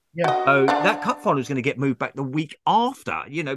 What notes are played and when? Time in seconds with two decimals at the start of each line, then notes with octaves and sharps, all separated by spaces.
0.24 F#4 D#5
0.68 D4 D5 F#5